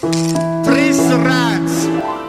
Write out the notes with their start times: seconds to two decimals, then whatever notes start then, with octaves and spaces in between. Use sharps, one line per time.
0.03 E3
0.35 E4
0.67 C#4
0.98 E3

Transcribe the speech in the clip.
תריס רץ,